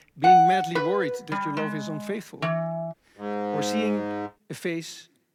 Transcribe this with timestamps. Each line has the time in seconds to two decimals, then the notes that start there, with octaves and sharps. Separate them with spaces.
0.24 F#5
0.75 B4
1.32 G3
1.57 G#3
2.42 E3
3.17 G#2